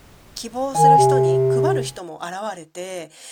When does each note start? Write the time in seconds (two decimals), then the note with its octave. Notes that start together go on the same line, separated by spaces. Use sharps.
0.75 D#3 G#5
0.98 C3